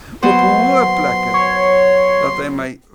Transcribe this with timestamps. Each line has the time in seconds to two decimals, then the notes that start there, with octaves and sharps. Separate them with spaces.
0.23 F#3 B3 C5 C6
1.34 C#5